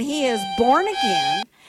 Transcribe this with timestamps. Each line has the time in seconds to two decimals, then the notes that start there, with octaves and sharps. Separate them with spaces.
0.16 G5
0.91 G5 G#5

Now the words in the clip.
he is born again